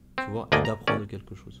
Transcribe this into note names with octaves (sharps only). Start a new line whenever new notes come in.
C4
D2 D3 A#3 D5 D#5 G#5
A#5
G#1 C#4 D5